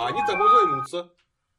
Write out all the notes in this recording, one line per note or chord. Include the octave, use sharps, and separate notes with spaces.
C#6
G#5
G6
G5
D#6